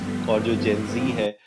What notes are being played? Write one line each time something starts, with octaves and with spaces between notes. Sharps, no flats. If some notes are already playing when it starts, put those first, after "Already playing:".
Already playing: G2 D3 F3 G3 A3 B3 C4
A3 C4
C4 E4
E2 D4 F4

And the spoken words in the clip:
और जो जेनजी है